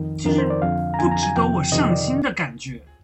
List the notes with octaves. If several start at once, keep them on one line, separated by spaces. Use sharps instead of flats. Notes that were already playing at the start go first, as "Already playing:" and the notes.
Already playing: F2 D#3
F2 D#3 A#4
C5
D5
F2 D3 F5
A#5
F2 D3 G#5
A#5
G#5
F2 C3 D#3 G5
F2 C3 D#3 D#5
D5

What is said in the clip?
就是不值得我上心的感觉，